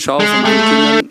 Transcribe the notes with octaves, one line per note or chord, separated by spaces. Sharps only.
G#3
A3